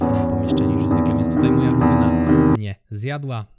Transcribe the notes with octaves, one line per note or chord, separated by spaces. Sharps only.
E2 B3 C#4
C3 D#3
E2
C3 D#3
E2
C3 D#3